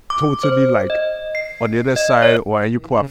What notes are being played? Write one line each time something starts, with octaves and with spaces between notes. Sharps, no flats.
D6
C5
D#5
C7
D#5
C#5